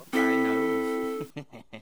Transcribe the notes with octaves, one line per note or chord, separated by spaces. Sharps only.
C4 E4 A4 B6